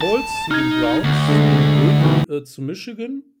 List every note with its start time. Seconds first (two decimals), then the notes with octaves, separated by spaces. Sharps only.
0.01 A5
0.51 D#4 F6 G#6
1.04 D2
1.28 D3 G#3
2.01 B2 D#3 E3